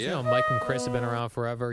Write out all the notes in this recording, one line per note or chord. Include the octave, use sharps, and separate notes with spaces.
D#5
B3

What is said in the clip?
You know, Mike and Chris have been around forever.